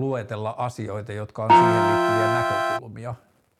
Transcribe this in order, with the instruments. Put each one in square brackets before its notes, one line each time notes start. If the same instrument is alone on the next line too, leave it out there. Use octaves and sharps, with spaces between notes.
[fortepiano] F3 [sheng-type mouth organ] F4 E5 G5 [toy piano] A#5